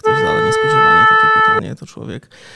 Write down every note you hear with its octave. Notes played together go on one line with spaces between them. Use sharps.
A4